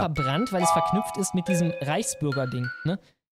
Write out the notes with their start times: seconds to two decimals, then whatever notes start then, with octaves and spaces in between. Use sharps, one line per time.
0.16 E6 C#7
0.59 E5 F#5 G#5 B5 D6
1.47 C5 C#5 D#7
2.32 F6
2.64 F#6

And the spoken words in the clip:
verbrannt, weil es verknüpft ist mit diesem Reichsbürger-Ding. Ne?